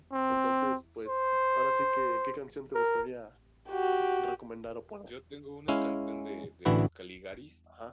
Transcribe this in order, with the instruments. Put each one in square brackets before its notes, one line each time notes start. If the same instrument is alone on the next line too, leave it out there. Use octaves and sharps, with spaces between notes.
[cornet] C4
C5
[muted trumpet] A#4
[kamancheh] F#4 G4
[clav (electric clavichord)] G#3 C#4 E4 F5
A1 D3 E3 E4 F#4 B4